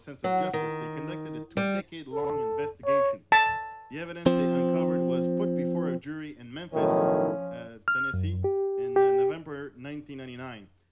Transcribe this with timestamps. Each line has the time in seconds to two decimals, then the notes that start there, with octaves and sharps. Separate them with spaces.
0.24 F#3
0.53 D#3
1.57 G3
2.13 A4
2.85 C#5
3.32 A5
4.26 F3 C4
6.74 B1 A2 D#3 F3 C#4
7.88 F6
8.14 F#2
8.44 G4
8.96 G4